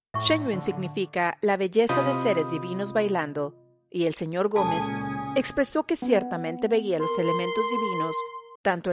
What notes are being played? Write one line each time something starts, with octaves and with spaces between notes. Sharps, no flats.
A2 E5 C#6
D3
C3 F4 D#5 B5 D#6 G6
C#2 A#2 C#3 C#4 A4 G#5 A5 D#6
B3
A#4 C6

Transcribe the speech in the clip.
Shenyun significa la belleza de seres divinos bailando, y el señor Gómez expresó que ciertamente veía los elementos divinos tanto